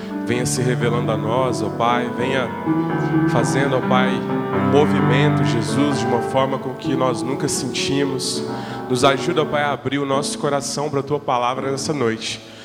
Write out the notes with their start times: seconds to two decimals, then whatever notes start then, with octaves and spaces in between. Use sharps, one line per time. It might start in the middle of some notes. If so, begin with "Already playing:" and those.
Already playing: G3 A3
0.11 D4
0.34 D3
0.57 D3
0.80 G2
1.04 E4
1.27 F#3
1.49 E4
1.73 B3
1.96 B3
2.19 F#2
2.42 B3
2.66 E3
2.89 D2
3.13 E3
3.36 C3
3.59 C3
3.83 G3
4.06 C3
4.29 C3
4.53 G2
4.76 G3
4.98 D3
5.22 G2
5.45 E4
5.68 A3
5.91 G4
6.15 A3
6.38 A3
6.61 A3
6.84 E3
7.08 E3
7.31 F#3
7.55 F#4
7.78 F#3
8.01 A4
8.24 B2
8.47 C2
8.70 C2
8.94 B2
9.17 B2
9.41 A3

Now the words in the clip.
Venha se revelando a nós, ó Pai, venha fazendo, ó Pai, um movimento, Jesus, de uma forma com que nós nunca sentimos. Nos ajuda, Pai, a abrir o nosso coração para a Tua palavra nessa noite.